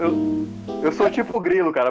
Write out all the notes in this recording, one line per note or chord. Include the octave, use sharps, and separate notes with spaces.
G#2 G3 A#3 D#4 E4
G#3 B3 E4 G4